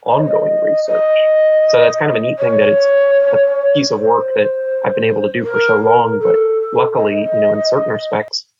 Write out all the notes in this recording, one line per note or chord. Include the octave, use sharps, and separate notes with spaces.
D#5
C#5
D#5
D#5
C#5
C5
A#4
A4
D#5